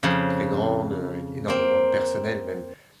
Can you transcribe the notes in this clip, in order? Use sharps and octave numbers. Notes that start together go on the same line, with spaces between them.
F2 C#3
A#3 C4